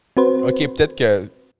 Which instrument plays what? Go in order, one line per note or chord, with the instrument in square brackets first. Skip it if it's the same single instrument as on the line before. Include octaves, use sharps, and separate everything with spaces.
[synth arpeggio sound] C4 F#4 B4 C5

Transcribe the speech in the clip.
OK, peut-être que, tu